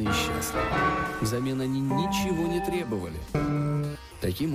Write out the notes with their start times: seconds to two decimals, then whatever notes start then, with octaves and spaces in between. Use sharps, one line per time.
0.06 D#2 A3 F6
0.54 D#4 A4 C5 E5 D#6
0.71 C#2 D3 D#3 F3 F#4
1.90 G3
3.34 D3